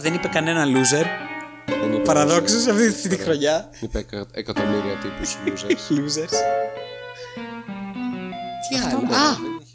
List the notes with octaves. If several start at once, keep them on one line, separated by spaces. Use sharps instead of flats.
F#3 G3 C#4
A5
G5 A5
F#3 G#4 D#5
D4 D#4
C#4 D4 C5
G#3 C#4 D4
A4 C#5 F5
B4
A#3
G3
B3
F#3
F5
B3
A#3
E4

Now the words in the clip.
Δεν είπε κανένα loser. Δεν είπε Παραδόξως loser. αυτή τη χρονιά. Είπε εκα- εκατομμύρια τύπους losers. Losers. Τι Αυτό άλλο; μωρέ, Α, δεν έχει.